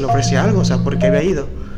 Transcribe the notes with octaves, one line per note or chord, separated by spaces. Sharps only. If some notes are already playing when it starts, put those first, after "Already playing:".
A#2 F5
F3
A#2
F3
A#2
F3
D#5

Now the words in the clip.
le ofrecía algo, o sea, por qué había ido.